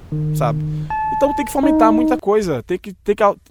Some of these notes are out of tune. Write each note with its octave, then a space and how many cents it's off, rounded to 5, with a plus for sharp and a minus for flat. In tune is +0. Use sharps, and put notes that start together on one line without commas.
D#3 -35
A5 -25
D#4 +10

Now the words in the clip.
sabe? Então tem que fomentar muita coisa, tem que, tem que,